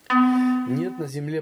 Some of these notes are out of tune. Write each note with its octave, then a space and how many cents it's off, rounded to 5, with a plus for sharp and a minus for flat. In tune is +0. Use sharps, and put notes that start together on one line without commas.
B3 +40